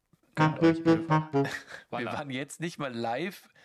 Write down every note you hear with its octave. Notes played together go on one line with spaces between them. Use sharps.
D#3
E3
E3
D#3
C#3